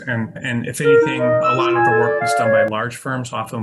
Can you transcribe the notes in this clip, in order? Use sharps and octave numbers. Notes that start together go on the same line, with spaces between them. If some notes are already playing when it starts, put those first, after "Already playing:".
A#4
D#4
D#5
E6
F4
G#5
A4
D5
F5
C#5